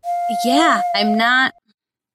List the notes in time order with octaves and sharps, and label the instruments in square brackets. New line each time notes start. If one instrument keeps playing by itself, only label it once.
[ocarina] F5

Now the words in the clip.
yeah, I'm not.